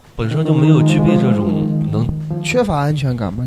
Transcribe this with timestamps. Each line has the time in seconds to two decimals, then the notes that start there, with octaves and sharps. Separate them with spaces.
0.20 C#3
0.31 D#3
0.45 D#3
0.58 D#3
0.72 F3
0.81 G#3
0.90 F3
0.99 G#3
1.09 F3
1.17 G#3
1.27 F3
1.52 D#3
2.30 F3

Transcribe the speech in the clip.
本身就没有具备这种能，缺乏安全感嘛。